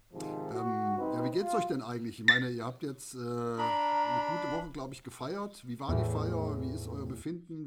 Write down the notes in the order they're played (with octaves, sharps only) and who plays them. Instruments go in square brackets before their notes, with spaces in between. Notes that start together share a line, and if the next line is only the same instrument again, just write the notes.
[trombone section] G#2 C3 D#3 F3
F#4
C3 C4 D#4 B4
F4
[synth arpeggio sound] A6
[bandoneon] D4 B5 [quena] A#5
[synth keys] E2 A2